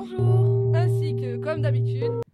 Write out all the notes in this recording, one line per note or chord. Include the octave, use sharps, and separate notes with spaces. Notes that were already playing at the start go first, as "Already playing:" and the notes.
Already playing: A#3
A#2 G4
A#2
A#3
A#2
C4 A#4